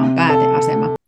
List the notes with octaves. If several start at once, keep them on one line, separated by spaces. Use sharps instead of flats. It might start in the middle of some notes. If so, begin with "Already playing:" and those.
Already playing: C3
A4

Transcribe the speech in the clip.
on pääteasema,